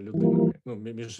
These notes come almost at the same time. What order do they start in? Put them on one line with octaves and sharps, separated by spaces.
E3 G3 A#3 F3